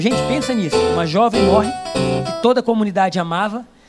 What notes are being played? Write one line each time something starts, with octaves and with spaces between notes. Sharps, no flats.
D2 D3 A3 C5 E5
B4 D5
E2 B2 A3 C4 F#4 A4
E2 C3 G3 C4 E4 G4
F#4
E4
D2 C3 F#3 C4 F#4
E4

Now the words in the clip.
Gente, pensa nisso. Uma jovem morre, que toda a comunidade amava,